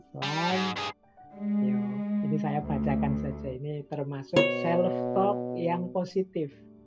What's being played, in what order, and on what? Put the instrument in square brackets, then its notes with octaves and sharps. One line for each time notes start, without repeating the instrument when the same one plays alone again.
[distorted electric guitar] G3
G#2
G2 G#4
[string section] G#3
D2
[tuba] B2 [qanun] C#5